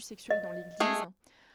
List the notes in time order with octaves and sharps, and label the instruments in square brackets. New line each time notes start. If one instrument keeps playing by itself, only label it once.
[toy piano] D#5
[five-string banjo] G#3 A3 G#4